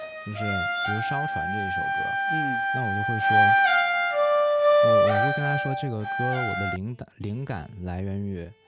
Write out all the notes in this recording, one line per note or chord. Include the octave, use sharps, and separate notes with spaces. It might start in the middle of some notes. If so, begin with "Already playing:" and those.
Already playing: D#5
F5
G5
G5
F5
D5
D5
G5
G5
F5